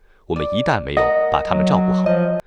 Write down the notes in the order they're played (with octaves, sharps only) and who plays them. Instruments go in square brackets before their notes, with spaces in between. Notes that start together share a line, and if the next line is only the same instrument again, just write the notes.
[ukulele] D5
[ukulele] A#4 F#5 [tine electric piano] D#5
[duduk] F#3
[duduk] F3 [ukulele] D#5